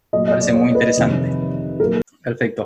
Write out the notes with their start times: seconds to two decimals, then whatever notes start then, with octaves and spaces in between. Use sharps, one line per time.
0.13 A#2 F#3 A3 D#5
0.27 D#5
0.41 D5
0.54 C#5
0.75 B4
0.97 F2 C3 D#3
1.80 A#2 F#3 A#3 A#4